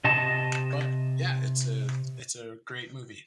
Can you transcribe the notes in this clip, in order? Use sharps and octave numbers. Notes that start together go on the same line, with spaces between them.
C3 D#5 A5